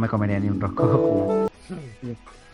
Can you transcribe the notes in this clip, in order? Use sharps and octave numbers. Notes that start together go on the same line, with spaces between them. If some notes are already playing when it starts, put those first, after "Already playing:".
F#1
D3 E3
G2
A4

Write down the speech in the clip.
me comería ni un rosco cubano.